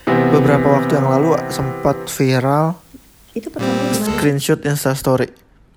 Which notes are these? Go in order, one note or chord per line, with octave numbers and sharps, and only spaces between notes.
C3 E3 B3 C4
A#2 G3 C4
D2 G#3 A4